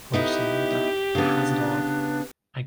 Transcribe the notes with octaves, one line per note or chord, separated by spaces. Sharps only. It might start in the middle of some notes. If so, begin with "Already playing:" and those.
B3 D#4 E4 G4
C#3 B3 D4